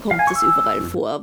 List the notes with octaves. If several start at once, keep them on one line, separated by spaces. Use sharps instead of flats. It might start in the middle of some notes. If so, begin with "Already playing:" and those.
F5
G#5
C#6
E6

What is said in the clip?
kommt das überall mhm. vor,